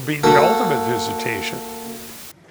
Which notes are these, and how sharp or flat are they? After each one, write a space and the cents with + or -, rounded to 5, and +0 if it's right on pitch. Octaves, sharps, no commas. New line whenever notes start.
A#3 -25 F#4 +0 A4 +0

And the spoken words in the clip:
be the ultimate visitation.